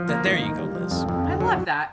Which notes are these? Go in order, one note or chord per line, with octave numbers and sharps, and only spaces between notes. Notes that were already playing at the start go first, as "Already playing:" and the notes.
Already playing: F3
A#3
D#3
D#4
G3
F3
F2
F2
D3
F#3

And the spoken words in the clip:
Th- There you go, Liz. I love that.